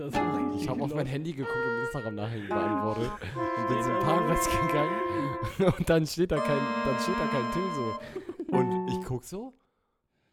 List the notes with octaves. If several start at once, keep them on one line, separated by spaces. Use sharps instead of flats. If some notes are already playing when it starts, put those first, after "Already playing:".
F#2 D4 G#4
A#4
G#3
E4 F4 C5 C6
A3 A#3 D5 D#5 C6
F#3 F#4 A5